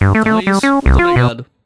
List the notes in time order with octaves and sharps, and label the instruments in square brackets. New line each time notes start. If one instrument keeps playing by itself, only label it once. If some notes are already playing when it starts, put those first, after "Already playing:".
[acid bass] G2
A3
A3
G3
C#4
C2
F4
B2